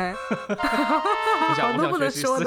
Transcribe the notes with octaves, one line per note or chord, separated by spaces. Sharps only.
C5 C#6 E6
D#5 F5 A#5 C6
A4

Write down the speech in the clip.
好多不能说的。